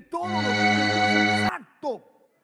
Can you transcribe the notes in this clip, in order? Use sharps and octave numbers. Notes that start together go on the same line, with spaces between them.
G#2 F#5 B6 C#7